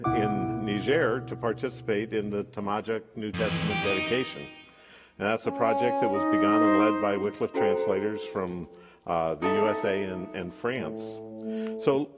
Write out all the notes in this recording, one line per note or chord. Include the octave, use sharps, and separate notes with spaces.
C#2 B2 E4 F#5 D6
F2 E3
G4
D#4
C#4
D#4 D#5
C5
E4 F#4 A4 C5 G5 A#5
D#4 A4 E5
A2
A3